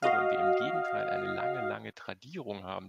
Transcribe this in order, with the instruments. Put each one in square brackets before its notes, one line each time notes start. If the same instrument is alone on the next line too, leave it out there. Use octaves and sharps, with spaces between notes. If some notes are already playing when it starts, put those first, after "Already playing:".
[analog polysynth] F#4 D#5 F5